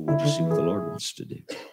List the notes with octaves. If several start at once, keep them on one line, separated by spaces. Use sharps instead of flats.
D3 E4
D3
E3
G#4